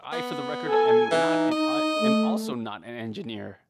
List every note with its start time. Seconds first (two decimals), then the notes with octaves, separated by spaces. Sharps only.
0.12 B3
0.67 A4 G#5
1.11 E3 D#4
1.51 D#5
1.99 A3